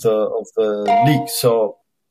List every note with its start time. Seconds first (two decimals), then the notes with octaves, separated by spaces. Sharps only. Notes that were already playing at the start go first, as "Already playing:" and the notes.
0.86 A#4 F5 A#5